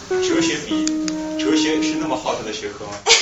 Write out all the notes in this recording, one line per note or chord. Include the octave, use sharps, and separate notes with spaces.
F#4
E4
D#4